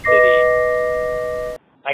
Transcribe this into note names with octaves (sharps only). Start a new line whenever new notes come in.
B4 D#5 D6 A#6 C7